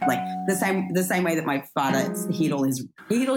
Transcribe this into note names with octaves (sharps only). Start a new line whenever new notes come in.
F#2 F#5
F3 F#3 G#3 D#4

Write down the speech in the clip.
like the same the same way that my father hid all his he hid all